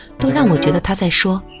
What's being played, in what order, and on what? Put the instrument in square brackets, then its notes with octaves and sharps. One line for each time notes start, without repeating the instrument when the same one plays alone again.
[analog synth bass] B2 [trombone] C#4
[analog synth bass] C#3
D3
C#3
E3
F#3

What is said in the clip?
都让我觉得他在说